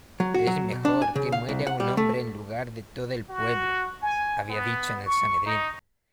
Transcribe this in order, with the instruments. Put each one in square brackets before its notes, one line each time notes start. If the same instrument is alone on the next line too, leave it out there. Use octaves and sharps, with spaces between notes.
[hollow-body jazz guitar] F#3
F#4
F#3
B2
D4
G#5
C#3
F5
C2
F#5
G3
A3
[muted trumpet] F#4
G#5
B3
C#6
D#4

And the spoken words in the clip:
Es mejor que muera un hombre en lugar de todo el pueblo, había dicho en el Sanedrín.